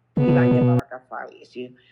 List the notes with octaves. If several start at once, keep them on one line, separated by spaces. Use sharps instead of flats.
C#3 B3
C#3
B2
B2
B2